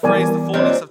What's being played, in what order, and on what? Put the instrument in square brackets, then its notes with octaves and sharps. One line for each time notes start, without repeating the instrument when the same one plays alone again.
[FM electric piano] E3 G3 B3 [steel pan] A#4 D5 G#5
[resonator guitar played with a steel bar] A#2 C4 D4 [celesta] C5 C#5 D#5